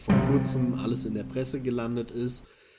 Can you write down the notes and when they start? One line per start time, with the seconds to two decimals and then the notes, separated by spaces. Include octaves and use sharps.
0.10 C3 F3 G3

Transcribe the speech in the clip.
vor kurzem alles in der Presse gelandet ist,